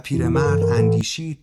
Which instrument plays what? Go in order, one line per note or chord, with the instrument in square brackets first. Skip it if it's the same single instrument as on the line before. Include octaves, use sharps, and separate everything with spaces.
[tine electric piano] F2 C#3 E3 E4
E4
A#4
G2 E3 A4
A#4
A2 E3 A4